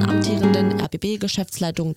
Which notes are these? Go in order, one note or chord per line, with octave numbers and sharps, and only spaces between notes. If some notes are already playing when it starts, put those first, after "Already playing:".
Already playing: G#2 G3 A#3
D#4
E4
G#2 G3 A#3 C#4 G#4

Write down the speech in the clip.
amtierenden RBB-Geschäftsleitung